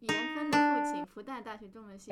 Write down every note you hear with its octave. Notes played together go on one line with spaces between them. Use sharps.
D#4
D4